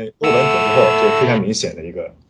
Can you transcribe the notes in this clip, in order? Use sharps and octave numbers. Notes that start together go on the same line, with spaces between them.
A2 A3 F#5 E6